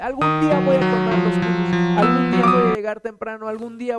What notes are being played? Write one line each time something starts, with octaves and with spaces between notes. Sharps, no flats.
D#3 D#6
F#3
F#3
F3
F3
F3
B3 E6
F#3
D6
D#6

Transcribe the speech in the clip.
algún día voy a tomar los cursos, algún día voy a llegar temprano, algún día